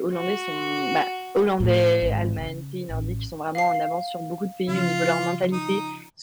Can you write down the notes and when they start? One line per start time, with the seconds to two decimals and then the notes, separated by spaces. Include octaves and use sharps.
0.13 F#4
1.60 A2
2.02 G#1
2.38 C#3
2.89 A1
3.55 F5 C7
4.68 C#3 F3 F4
5.53 D#4